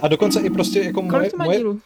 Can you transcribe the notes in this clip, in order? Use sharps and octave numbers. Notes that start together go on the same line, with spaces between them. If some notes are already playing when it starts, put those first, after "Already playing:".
F#3 G3 A#3 C#4 D#4 E4